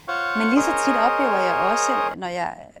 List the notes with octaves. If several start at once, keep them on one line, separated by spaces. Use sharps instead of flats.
F4 C5 C#5 F5 F#5 C#6
G#4 A#4 C5 C#5 D#5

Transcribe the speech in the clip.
Men lige så tit oplever jeg også, når jeg